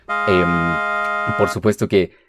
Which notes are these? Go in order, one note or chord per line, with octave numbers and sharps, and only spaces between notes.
G#3 D#5 F5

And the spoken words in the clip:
Em, por supuesto que